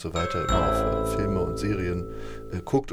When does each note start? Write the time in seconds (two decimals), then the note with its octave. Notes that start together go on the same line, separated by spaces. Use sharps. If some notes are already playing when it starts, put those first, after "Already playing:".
0.16 C5 C#5 E6
0.49 A1 C4 E4 E6